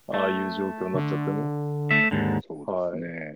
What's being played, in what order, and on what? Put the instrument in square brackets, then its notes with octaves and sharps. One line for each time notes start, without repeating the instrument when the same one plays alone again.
[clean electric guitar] A3
[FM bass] D3
[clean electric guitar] A3 E5
D#2 G#2 D3